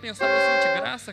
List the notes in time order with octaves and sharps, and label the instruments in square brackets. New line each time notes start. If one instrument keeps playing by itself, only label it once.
[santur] C#4 G4 [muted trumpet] C5 [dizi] C#5